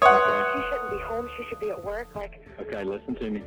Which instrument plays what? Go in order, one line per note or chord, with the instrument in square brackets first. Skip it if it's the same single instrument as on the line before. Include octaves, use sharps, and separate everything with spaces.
[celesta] B4 E5 C6 [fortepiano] C#5 F#5 [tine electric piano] D#6